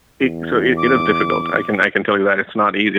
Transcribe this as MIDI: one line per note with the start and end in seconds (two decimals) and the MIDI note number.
0.21 1.68 40
0.77 1.72 86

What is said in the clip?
it, so it, it is difficult. I can I can tell you that it's not easy.